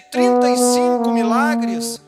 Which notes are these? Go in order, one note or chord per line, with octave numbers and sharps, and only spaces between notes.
B3
B3
A#3